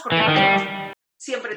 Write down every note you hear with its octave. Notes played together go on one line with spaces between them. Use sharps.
E3
A3
D#3
G3